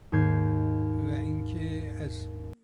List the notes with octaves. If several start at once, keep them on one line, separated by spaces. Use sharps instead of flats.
D#2 G#2 G6 G#6 C7